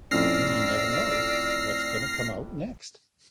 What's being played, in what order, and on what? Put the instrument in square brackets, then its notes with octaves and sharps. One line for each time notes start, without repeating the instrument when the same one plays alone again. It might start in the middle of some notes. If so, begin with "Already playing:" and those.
[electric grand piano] F2 A2 C#4 [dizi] D5 [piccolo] E6 [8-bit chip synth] F6 A#6 C7